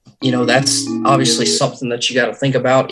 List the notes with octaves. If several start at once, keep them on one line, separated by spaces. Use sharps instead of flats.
A#2 D#4
D#4
C#4
A#2
A#3 E4
A#3
A#4
G#4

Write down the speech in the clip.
you know, that's obviously something that you got to think about.